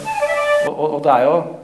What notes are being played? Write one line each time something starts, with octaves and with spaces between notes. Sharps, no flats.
A5
G#5
D5
E5
D5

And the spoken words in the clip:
og, og, og det er jo